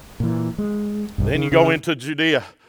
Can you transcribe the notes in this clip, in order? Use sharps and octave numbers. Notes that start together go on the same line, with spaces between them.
A#2 E3
G#3
B1 G2
C#3
C#3